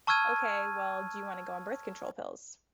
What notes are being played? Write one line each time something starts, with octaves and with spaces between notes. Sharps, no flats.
A5 C#6 E6 F6 G#6 D#7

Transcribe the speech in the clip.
Okay, well, do you want to go on birth control pills?